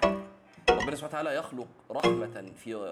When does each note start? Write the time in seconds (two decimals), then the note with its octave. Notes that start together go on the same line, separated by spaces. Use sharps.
0.03 G3 D4 E4 C#5
0.68 B3 D#4 F#4 G#4 A#4 B4
0.80 A#5 B5
2.04 A#2 G#4 C6 C#6